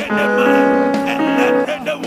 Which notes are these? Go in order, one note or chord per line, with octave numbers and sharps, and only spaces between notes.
G#3
B3
B3
C#4
D#4
C#4
B3
C#4